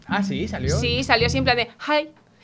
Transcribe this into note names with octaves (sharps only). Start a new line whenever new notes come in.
G3 C4
E1
E2 C#3
F1
E2 C3